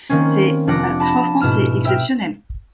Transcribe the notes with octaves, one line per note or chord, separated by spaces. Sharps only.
D#3 A#3 C4 C#4
F1 D4 F4 F#5 D6 A#6
A5 B5 A#6 E7
G#2 B2 E4 F6 E7
E5 G5 F6